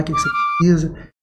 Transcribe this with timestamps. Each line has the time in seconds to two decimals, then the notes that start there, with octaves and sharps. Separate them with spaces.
0.13 D6
0.24 F6
0.33 D6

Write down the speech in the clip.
O que, que você precisa?